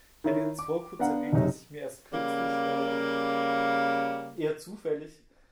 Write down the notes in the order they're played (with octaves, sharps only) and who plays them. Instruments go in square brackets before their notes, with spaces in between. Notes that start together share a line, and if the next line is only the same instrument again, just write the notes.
[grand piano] D#3 E4 C#5
D6
B3 D4 F5 F#5 A#5
F#1 F#2 C3 D#4 C#5
[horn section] C#3 G3 A#3